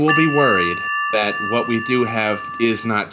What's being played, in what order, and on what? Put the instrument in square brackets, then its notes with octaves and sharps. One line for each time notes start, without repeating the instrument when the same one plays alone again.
[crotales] D6 A6 F7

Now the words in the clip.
will be worried that what we do have is not